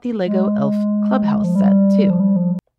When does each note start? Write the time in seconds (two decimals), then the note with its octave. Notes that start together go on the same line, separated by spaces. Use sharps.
0.26 G#3
1.44 F3
1.55 G3
2.10 F3
2.20 G3
2.36 F3